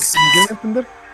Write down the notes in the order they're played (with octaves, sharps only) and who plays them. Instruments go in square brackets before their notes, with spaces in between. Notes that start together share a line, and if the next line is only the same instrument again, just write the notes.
[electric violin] B5